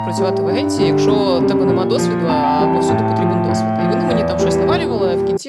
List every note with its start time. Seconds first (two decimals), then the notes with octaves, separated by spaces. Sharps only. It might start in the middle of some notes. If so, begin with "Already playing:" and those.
Already playing: A2 A#5
0.17 G3
0.48 G2
0.77 D3 G3
1.08 F2
1.39 C#3 G3
1.69 A#2
1.98 F3
2.28 F2 A5
2.44 G5
2.59 E3 G3
2.73 G5
2.89 A2 A5
3.19 F3
3.48 A2
3.79 F3
4.08 E2
4.39 E3 G3
4.69 A#2
4.99 G3